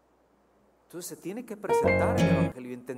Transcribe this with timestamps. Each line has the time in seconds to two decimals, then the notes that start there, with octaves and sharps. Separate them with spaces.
1.69 A#4
1.83 F#1 C5 C7
2.18 E3 F3 C#4